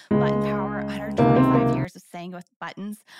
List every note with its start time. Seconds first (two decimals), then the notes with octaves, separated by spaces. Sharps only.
0.11 C#2 C#3 G#3
1.18 C#2 C3 D#3 A#3
1.37 C4
1.54 A#3